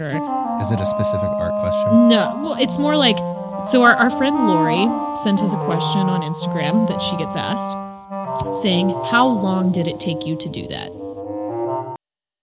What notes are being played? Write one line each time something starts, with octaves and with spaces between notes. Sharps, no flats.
D4
C4
A#3
G#3
G3
G#3
A#3
G#3
A#3
F3
G3
G3
G#3
C4
D4
D#4
A#3
C4
D4
F3
D#3
D3
D#3
F3
G3
G3
C3
G2
A#2
C3
G#2
A#2
G#2
G#2
F2
G#2
G2
G2
G#2
A#2
C3